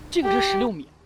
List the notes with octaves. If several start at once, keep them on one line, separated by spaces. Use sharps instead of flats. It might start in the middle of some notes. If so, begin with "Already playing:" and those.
G4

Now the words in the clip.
这个是十六米。